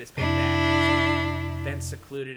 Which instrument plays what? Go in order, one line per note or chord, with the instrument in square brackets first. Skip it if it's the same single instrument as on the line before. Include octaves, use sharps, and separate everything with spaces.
[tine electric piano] F2 C3 [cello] D4 E4